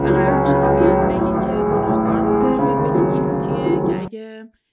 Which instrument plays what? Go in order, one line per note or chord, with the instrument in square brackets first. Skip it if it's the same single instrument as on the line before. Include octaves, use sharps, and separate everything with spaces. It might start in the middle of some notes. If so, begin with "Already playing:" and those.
Already playing: [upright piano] C#2 C#3 C#4
F#3
C#4
C#3
C#2
F#3
A1
A2
A1
G#3
A1
A2
A1
G#3
C4
C#3
D#2
F#3
C4
C#3
D#2
F#3
F#3